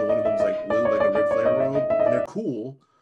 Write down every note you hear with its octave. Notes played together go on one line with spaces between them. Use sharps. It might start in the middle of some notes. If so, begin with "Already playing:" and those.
Already playing: D5
D#5
E5
D#5
D5
C#5
D5
D5
C#5
D#5
E5
D#5
E5
D#5
D5